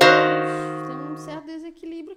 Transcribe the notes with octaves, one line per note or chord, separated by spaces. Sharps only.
D#3 F#4 C5 F5